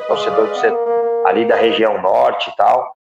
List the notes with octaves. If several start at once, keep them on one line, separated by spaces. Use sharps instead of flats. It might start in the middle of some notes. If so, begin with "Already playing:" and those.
Already playing: B4 D#5
G#3 D5 F5
B3
A#3
A#3
A#3
B4 D#5